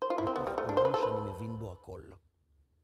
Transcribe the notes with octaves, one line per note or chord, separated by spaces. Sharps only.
C5
F4
E4
C4
B3
G3
A3
D4
C5
B4
A4
B4